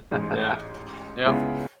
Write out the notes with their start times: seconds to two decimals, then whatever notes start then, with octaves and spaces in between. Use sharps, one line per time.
0.11 A1 G#2 G#3
1.26 C#2 C#3 G#3 B3 E4